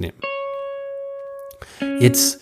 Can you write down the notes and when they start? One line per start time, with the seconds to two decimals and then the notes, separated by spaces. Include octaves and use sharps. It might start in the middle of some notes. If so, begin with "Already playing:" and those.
0.24 C#5
1.82 C#4